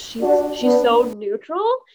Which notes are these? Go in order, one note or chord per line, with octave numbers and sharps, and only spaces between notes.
D4 F#4
B3 D4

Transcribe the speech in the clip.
she's she's so neutral